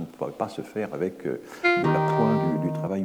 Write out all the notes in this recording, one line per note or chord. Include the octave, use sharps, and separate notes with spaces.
F4
D#3 G4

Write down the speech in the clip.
ne pourrait pas se faire avec de l'appoint du, du, travail